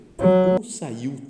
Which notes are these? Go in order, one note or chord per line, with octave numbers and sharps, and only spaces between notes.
F#3